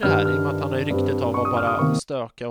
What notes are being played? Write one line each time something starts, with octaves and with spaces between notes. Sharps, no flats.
G2 D#3 G3 F6
F6
G2 G3 C4
C#6
D#6
F6
D#6
C3 D#3 A#3 C#6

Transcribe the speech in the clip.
det här, i och med att han har ju ryktet av att bara stöka